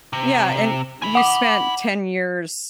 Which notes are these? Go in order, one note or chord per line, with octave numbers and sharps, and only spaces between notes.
C3
G#5 B5
F#5 D6